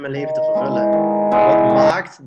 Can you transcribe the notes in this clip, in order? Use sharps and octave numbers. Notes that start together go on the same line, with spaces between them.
D#3
G#3 B3 E4
D#3
G#3 B3 E4
D#3